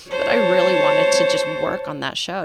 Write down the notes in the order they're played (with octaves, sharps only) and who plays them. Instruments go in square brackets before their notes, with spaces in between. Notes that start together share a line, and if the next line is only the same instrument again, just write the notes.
[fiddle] C5 [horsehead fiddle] C#5 A5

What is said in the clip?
But I really wanted to just work on that show.